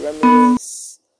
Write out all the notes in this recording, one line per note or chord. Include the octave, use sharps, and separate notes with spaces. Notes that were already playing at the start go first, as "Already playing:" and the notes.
B3